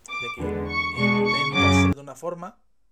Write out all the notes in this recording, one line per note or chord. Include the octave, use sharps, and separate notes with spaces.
D6
E2 D3 G#3 B3
C#6
B2 G#3 D4 C#6
C#6
F#2 C#3 F#3 C#4 D6